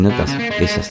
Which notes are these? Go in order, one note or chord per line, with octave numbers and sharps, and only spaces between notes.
B2
C#3
A#3
G#3
G#3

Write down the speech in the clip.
notas esas